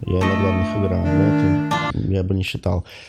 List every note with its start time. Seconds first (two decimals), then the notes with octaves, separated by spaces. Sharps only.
0.06 F4
0.21 G2 A3 D#5
1.04 D#3 D4
1.71 G2 D4 F4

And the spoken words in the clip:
Я иногда в них играю, но это я бы не считал.